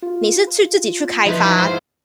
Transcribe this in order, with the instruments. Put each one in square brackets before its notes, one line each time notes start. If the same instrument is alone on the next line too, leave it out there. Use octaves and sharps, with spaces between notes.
[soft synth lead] F4
[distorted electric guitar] F3 [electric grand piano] D#4 E4 B4 [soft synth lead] B6
[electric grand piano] G#2 E4 F4 [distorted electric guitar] C5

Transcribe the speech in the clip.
你是去自己去开发？